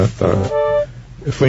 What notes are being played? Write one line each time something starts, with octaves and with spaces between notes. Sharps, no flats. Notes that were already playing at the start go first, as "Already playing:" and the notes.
G2 D3 G3 C4
A4 D5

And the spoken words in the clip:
né, tá, foi